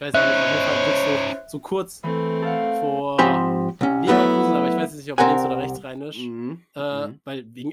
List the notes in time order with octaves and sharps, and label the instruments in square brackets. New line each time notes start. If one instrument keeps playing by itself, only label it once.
[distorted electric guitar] C#4 D#4 [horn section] E4 C5 C#5 [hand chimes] E5 F#6
[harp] E3 [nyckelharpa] A3 C4
[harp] A4 F5 F#5
[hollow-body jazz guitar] G#2 F3 C4 G4 G#5 B5
C2 C#4
F#3 A3 B3 E4 F#4
C2 C4 A#4 F#5 G#5